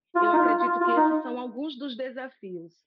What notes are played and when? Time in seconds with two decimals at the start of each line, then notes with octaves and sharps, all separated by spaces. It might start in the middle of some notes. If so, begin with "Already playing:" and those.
0.15 F4
0.33 D#4
0.37 F4
0.60 F4
0.81 F4
0.97 D#4